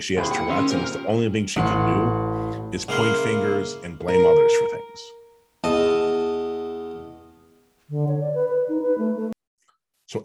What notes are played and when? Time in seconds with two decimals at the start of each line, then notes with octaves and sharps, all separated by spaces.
0.16 D#2 C4 E4 G#4 B5
0.31 F#5 G5
0.49 D#3 C#4 C6 E6
0.70 A#2 C4 G4 A#4
1.56 A1 F#5 C6 C#7
2.88 C#3 A#3 E4 F5 C6
4.08 A#4
5.64 E2 D#5 A5
7.90 D3
8.08 C#5
8.21 D5
8.34 B4
8.49 B4
8.69 D#4
8.82 B4
8.98 A3
9.17 A3